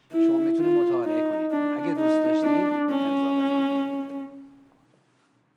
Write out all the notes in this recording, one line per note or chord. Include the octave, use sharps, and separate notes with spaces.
E4
F4
D#4
D4
D#4
D4
C#4